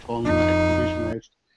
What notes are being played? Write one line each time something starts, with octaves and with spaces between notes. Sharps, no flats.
F2 D#4